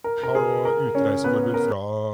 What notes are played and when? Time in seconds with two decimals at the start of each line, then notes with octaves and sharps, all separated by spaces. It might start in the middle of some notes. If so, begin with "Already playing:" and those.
0.04 A#4
0.23 A#4
0.35 G#4
0.65 A#4
0.95 C#4 C#5
1.24 B3 B4
1.54 A#4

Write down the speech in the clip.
har nå utreiseforbud fra